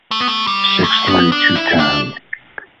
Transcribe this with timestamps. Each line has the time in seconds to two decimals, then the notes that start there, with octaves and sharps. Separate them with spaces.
0.11 A3
0.20 B3
0.28 A3
0.47 G3
0.84 A3
1.07 B3
1.32 D4
1.56 E4
1.80 D4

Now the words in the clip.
Six three two ten.